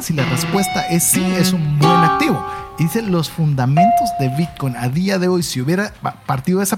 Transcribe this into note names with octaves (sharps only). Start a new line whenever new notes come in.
E3 F4
F#5
F#3
C#4 G4 C#6
F5